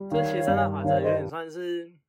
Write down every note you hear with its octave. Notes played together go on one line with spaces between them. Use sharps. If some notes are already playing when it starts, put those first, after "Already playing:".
Already playing: G3
D#3 C#5 F5
G2
D#3 C#5 F5
C5 D#5